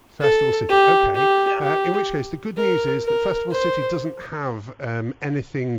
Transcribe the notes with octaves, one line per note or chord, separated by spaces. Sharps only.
A4
G4
G4
G4
A#4
A#4
C5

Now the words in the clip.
Festival City. Okay. Yeah. Uh, in which case, the good news is that Festival City doesn't have um, anything